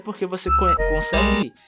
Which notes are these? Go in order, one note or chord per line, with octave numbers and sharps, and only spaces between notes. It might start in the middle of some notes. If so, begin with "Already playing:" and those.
C#2 E6
F1 A#4 D#5
B1 G3 G#3